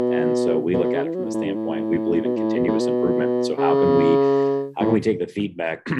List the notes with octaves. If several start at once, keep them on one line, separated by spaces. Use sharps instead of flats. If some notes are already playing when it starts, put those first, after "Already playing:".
Already playing: B2
B2
B2
C#3
E3
F#3
A2
A2
G2
A2
B2
A2
B2
A2
B2
C#3
A2